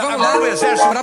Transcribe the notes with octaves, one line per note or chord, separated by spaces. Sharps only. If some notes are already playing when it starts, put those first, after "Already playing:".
D5 D#5 A#5 C#6 D6
E4 A#4 A#5
D#4 A4
C#5 D#5 F5 G#5 C6 D6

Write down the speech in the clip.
vamos Globo lá para uma,